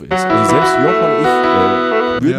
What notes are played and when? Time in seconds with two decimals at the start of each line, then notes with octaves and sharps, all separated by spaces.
0.11 F#3 F#4
0.30 E3 E4
0.48 E3 E4
0.62 F#4
0.74 E4
0.87 A3
1.24 B3 F#4
1.44 E4
1.92 A3
2.01 B3